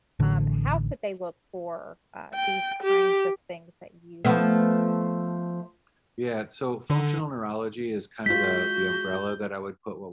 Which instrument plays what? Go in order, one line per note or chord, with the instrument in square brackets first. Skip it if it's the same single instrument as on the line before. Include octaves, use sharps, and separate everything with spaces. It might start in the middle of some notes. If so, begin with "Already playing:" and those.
[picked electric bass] A1 D3
[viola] G5
G4
[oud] F3 A3 B3
[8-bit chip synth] D3
[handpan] G#3 F4 [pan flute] F#4 [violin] G6 [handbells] B6